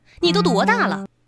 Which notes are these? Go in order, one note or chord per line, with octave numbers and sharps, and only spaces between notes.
F3
G3